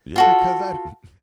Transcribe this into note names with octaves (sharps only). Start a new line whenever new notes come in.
F4 F#4 A4